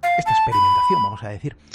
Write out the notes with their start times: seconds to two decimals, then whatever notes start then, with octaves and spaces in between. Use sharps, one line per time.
0.03 F5
0.26 A5
0.52 B5